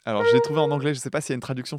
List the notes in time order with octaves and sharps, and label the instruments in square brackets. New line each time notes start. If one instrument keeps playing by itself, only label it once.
[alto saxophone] A#4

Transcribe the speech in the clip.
Alors, je l'ai trouvé en anglais, je ne sais pas s'il y a une traduction